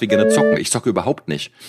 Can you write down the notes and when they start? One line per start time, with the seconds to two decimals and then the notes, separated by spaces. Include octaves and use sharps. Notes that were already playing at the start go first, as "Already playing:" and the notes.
0.09 C#5
0.20 A3
0.31 D5